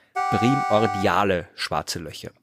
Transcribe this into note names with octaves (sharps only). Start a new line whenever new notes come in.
G4 F#5